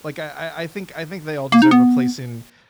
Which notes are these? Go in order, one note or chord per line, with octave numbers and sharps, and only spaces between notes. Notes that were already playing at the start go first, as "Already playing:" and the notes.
A#3
D#4
B3